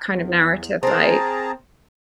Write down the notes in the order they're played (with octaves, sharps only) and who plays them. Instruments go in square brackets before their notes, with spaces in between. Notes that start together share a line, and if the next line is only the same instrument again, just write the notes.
[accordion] E2
[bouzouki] C4 A#4 [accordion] G#4 A5 A#5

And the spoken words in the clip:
kind of narrative like